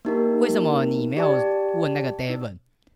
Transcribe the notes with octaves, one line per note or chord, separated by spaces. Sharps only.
A#3 D#4 G4 A#4
G4 D5 A5
D#4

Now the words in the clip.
为什么你没有 问那个 David？”